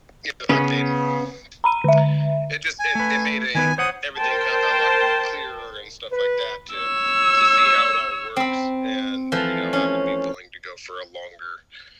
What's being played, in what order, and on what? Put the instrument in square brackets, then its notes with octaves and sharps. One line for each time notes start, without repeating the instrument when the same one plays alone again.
[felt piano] C#3 [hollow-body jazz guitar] B3 C#4 B4
[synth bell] A#5 B5 D#7
D3 E5
[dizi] G#5
[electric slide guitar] A3 B4
[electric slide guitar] D#3 B3 B4 [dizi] G#5
[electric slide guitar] C5 C#5 F#5 [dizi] D#6
[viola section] A#4 C5 G5 A5
[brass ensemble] B4
[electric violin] C#5 E6
[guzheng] C4 B5
E3 F3 A3
C#4